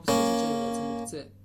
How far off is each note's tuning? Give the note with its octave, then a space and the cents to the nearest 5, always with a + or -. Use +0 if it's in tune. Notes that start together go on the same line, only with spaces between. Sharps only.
A#3 +0 C#4 +0